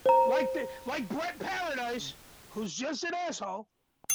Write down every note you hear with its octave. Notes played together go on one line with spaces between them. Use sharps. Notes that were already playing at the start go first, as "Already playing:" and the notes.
C5 A#5